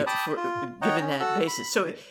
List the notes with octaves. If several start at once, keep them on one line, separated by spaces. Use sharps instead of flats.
G5 A5 B5 D6 D#6
F4
C#5 D#5 F#5 G5 A#5
C#4
F#4 A4 F#5 E6
B5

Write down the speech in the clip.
uh, Great. for given that basis. So